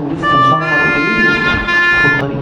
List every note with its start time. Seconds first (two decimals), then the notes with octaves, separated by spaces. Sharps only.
0.23 D5
0.61 F4
1.67 F4